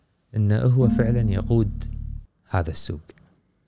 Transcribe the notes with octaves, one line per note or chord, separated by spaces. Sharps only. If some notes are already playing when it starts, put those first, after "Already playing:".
D1 G#3 A#3